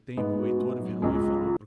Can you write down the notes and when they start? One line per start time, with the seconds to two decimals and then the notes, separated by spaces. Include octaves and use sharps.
0.17 G#2 G#3 A3 B3
0.39 F#4
0.60 A3
0.80 F#3
1.02 C#2 C#3 G#3 C#4 F4 G#4